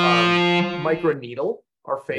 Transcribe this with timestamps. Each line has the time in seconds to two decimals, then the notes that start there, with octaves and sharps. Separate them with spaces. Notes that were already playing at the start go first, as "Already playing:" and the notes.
Already playing: F3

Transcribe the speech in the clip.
um, micro needle our face.